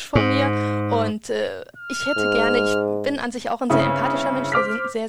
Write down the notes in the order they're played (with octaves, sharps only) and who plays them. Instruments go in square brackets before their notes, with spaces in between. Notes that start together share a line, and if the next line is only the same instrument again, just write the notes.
[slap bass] G#2
[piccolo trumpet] F6
[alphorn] G#2
[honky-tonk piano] G1 C#3 C4 E4 D#6
C5 D6 F6 B6